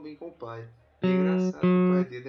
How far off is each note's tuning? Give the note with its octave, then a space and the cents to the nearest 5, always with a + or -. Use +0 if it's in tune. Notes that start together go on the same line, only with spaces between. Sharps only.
F#3 -5
F#3 -30